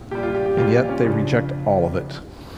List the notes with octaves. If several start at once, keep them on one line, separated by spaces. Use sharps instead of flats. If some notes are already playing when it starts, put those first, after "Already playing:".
A#2 G3 G4
F4
G4
G4
A#2 G3 F4
C#4
C#3 F3 D4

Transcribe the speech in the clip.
and yet they reject all of it.